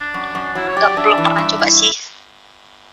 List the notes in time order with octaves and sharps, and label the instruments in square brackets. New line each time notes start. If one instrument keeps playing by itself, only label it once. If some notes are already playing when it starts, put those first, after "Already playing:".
Already playing: [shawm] D4
[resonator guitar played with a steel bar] F#2
F#2
[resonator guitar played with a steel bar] F#3 [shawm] E4
[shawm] C#5
[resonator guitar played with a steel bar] G4 [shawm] D5
[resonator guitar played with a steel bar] D4 [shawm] E5
[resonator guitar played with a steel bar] E3
G2
E4